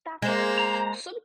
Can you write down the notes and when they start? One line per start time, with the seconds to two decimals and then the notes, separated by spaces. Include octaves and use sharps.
0.22 G#3 A#3 C5
0.58 A#5